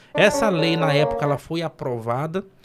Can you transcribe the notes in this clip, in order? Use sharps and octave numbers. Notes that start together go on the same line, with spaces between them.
D4
C#4
D3
C#4
A#3
D4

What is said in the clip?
Essa lei, na época, ela foi aprovada,